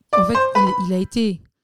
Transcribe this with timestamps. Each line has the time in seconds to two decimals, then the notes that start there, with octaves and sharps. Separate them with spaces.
0.13 D5 D6
0.35 C5 C6
0.55 B4 B5
0.67 B5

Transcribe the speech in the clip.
en fait, il, il a été